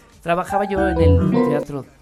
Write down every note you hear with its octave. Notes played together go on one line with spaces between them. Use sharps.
G5 G#5
C#2 E4 F#5 G6
F2 B4
D3 D#3 F#3 E4
B3 F4 A#4 C5 B5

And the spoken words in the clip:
Trabajaba yo en el teatro